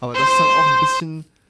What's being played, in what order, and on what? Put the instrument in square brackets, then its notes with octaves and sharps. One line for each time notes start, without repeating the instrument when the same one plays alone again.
[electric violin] C5